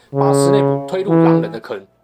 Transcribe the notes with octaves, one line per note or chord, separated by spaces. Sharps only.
C#3
E3